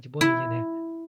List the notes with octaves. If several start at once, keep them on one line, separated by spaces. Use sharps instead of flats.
E4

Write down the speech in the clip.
de boinha, né?